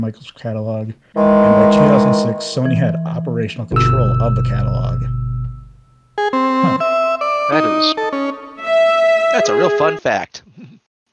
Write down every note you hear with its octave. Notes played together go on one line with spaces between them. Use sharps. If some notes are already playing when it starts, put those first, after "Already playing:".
D#3 E3 G#3
E3
G1 B2 E6
G#4
C4
E5
D5
D#4
A4
C#4
E5
G#4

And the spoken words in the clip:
Michael's catalog, and by 2006, Sony had operational control of the catalog. Huh. That is. That's a real fun fact.